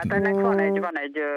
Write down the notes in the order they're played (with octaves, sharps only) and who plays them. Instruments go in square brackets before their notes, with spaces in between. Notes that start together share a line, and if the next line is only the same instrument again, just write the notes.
[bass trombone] G3